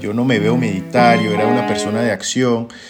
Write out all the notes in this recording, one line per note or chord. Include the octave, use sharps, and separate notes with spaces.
E3
F3 G#3 G#4 C6
G#3 D4 G#4 F#5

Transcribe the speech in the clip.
yo no me veo meditar, yo era una persona de acción,